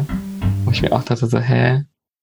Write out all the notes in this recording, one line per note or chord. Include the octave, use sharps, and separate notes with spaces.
G3
G2
D4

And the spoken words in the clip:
Äh, wo ich mir auch dachte so, hä,